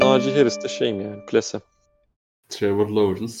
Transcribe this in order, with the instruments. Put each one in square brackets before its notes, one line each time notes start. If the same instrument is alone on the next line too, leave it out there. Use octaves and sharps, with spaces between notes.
[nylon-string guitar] G#3 D4 [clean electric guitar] D5